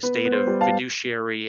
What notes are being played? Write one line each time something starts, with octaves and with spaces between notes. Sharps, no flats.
B3 B4
B3
C5
G3
F5 A5